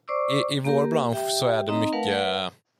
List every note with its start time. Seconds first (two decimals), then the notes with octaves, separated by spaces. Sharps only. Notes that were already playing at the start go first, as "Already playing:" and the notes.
0.08 C5 D5 C#6 D6 E6
0.64 A#3 G4 A#4
1.13 G4 E5 G5
1.68 C4 D#4 D#5 A#5
1.93 A3 A#4 B4 F5 F#5 A5
2.12 B4 F#5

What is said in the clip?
I, I vår bransch så är det mycket